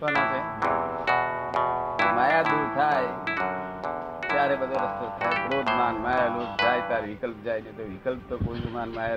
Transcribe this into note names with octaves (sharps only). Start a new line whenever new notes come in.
D4
A2 E3 E4
E2 C3 E3
E2 B2 F#4
E2 B2
G2 E3 E4
D4
A2 E3 E4
F#2 D3
E4
F#2 D3 F#4
E2 D3
F#4
F#2 D3 E4
G2 D3
G2 E3 F#4
A4
G4
B4
A2 E3 C5
G2 E3
G2 E3 B4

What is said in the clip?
કોનો છે? એ માયા દૂર થાય ત્યારે બધો રસ્તો થાય. ક્રોધ માન માયા લોક જાય તારે વિકલ્પ જાય નહીં તો વિકલ્પ તો કોઈ માન માયા